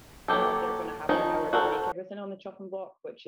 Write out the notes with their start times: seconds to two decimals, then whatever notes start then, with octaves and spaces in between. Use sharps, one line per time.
0.28 F#3 A#3 C4 G4 A4
1.09 D#3 F3 C#4 D#4
1.53 F#4 A4 A#4 C5